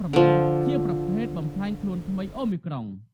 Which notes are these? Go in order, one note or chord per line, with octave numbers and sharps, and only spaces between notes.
D3 F3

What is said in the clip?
-19 ជាប្រភេទបំផ្លាញខ្លួនថ្មីអូមីក្រុង